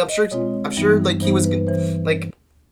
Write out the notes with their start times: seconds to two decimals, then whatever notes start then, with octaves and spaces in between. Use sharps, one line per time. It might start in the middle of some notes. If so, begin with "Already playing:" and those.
0.09 D#5
0.31 B2 G#3 C4 F4 C#5
0.77 G2 E3 G3 B3 D#4
1.21 G2 E3 G3 B3 D#4 C5
1.44 B4
1.67 E3 C5